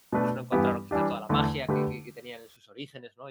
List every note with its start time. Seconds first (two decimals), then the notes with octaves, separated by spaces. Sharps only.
0.12 B2 A3 D4 B4
0.52 G2 E3 B3 G4
0.91 E3 G3 D4 G4
1.29 E2 D3 A3 E4
1.68 D3 A3 G4 B4